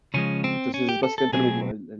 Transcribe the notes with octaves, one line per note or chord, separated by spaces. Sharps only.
C#3 F3 G#3 C#4
C4
C#4
G4
A4
A4
B2 F#3 A3 C4 G#4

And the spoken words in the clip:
Entonces es básicamente lo mismo,